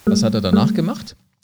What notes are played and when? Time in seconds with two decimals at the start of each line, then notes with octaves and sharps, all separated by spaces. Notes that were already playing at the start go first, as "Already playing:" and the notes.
0.07 G3 A3
0.53 G3 A3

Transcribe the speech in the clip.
Was hat er danach gemacht?